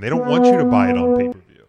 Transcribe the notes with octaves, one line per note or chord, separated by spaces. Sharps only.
B3